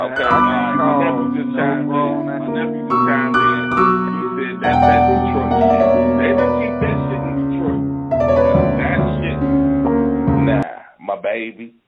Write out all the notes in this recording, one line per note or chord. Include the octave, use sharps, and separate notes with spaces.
F#6
E6
G1 B5 D6
C#3
B3
D3
E4
A#3
B2 C#6 E6
B2 D6 F#6
D6
F#3 C#6 E6
F#3
E1 F#5
G5
D5 F#5
G3
A#3 F#5
E5
D5
C#5 E5
B2
C#5
B2 B4 D5
C#2
C#4
C#2
E1 E5
D5
C#5
B4 D5
D2
D2
C#4
A#3
C#2